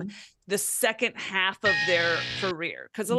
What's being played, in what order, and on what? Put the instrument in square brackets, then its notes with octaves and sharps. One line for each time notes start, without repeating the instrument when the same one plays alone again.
[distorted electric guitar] B1 G#5 [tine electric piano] A#6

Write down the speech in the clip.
in the second half of their career, because a mm-hmm.